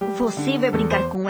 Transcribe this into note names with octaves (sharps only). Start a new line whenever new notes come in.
G3 G4
D3
E2 A4
C5